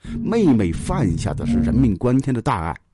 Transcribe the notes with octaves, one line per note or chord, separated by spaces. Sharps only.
F#1
D3 B3
A2
C#3
C2 A#3